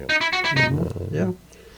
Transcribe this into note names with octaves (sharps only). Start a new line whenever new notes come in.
D#4
E4
F#4
E4
D#4